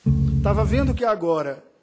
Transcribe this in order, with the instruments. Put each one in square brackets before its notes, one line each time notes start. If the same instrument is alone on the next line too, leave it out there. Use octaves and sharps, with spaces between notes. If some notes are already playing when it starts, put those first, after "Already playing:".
[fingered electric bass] F1 C#2 C#3 A3